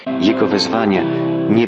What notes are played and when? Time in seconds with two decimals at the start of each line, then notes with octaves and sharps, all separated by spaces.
0.06 A2 G3 C4 E5
0.29 C5
0.51 A4
0.73 G4
0.95 C3 E3 G3 C4 E4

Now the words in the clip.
Jego wezwanie nie